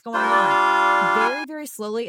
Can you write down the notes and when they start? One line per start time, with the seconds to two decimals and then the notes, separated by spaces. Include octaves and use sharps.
0.14 G3 D4 F4 C5
0.23 A#4
0.31 D5
0.50 F5
1.20 G#5